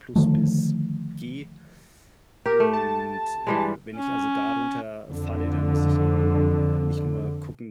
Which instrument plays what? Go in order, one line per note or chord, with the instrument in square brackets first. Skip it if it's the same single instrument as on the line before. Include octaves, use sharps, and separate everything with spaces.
[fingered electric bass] D3 D#3 F3 A3
[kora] G4 [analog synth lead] A#4
[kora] A3
[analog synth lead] A5
[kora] E3 G3 G#3
[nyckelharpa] C#4
[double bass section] F2 D3